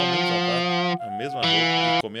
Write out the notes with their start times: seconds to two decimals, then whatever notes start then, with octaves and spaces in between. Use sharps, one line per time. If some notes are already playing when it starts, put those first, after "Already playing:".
Already playing: F3 F#5
0.58 F5
0.67 F#5
0.78 F5
0.88 F#5
0.98 F5
1.09 F#5
1.19 F5
1.29 F#5
1.40 E3 F5
1.49 F#5
1.60 F5
1.70 F#5
1.81 F5